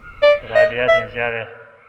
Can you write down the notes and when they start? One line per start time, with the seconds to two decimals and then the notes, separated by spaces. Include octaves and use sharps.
0.23 D5
0.55 D#5
0.88 E5